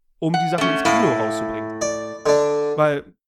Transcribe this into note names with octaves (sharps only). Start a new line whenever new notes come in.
F#5
A3 C#4
A2 E4 F5
D5
D3 D4